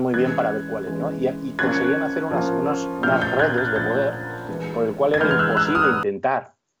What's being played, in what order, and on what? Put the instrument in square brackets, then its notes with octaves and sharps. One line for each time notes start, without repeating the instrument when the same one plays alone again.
[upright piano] E3 G#3 C#4 F#6 G#6
E3 G#3 C#4
F3 A#3 C#4 F4 F#6 G#6
F3 A#3 C#4 F4
A#2 F3 A3 D4 F4 F6 G6
G6 A6
F#6 G#6
G6 A6
A#2 F3 A3 D4 F4 G6 A6
E3 G#3 B3
G#6
E3 G#3 B3 F6 G6
F6
E6 F#6
E6 F#6
D#6 F6